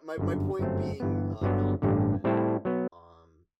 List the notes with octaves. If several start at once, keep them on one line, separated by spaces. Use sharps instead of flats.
G1 F#2 D3
G1 F#2 F#3 A3 C4
G1 G2 E3 B3
G1 G2 D3 F#3 B3
A1 G2 D3
A2 G3 C4 E4 A4
F#3 B3